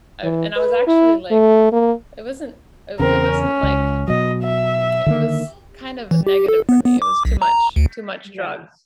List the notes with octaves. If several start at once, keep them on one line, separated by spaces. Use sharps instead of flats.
E3
B4
E4
A3
A#3
E2 C#3 C4 A#4
C#4
C#2
B2 F#3 D#5
E5
D3 D#3 A#3
E3
G4
A4
B3
B3
D6
B1
A#5
D2